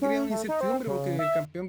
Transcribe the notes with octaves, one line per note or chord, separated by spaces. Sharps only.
C#4
A3
D#4
C4
C#3
E5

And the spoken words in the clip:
crea una incertidumbre porque el campeón